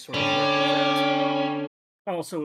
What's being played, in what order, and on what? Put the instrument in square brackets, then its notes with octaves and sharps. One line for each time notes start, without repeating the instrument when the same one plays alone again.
[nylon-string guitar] D3 [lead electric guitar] C#4 [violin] D5 D6 [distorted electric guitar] G5 B5